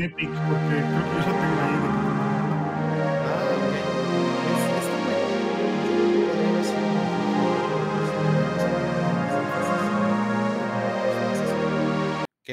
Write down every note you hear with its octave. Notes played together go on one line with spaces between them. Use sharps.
D#2 D#3 A#3 G4
F2 C#3 G3 A#3 G4 A#4
F4 G#4
D#2 C#3 G#3 G4
G2 D#3 A#3
A#4 C#5
F2 C#3 G3 C5 D#5
C3 F3 A#3
A#4 C#5
G#2 F3 A#3
G4
G#2 G3 A#3 F4 G#4
F4 G#4
G#2 F3 G#3 G4 A#4
G4 A#4
G2 F3 G#3
G#4 C5
D#2 D#3 G3
C5 D#5
D#2 C#3 F3 A#3
G2 F3 G#3 C#5 F5
C5 D#5
A#2 G#3 A#4 C#5
A#4 C#5
A#2 G3 A#3 C5 D#5
C5 D#5
D#2 D#3 G3 A#3 A#4 C#5
A#4 C#5